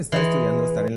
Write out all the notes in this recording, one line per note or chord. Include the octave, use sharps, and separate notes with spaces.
E3 G#3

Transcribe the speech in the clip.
estar estudiando, estar en